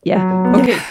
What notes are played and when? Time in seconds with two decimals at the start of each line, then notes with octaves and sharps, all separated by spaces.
0.15 F#3
0.31 F#3
0.45 B3